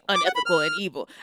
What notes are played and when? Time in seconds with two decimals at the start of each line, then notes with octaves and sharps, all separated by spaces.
0.15 D6
0.25 F#5
0.36 B5
0.46 F6